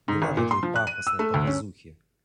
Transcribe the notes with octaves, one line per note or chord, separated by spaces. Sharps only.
G#2
G#1
A#2
C6
F3
F#6
D#7
E6
A3
D2
C#4